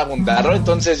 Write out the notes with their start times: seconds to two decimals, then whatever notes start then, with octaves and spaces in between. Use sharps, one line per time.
0.18 F#3 G3
0.47 D2 A2 F3 G#3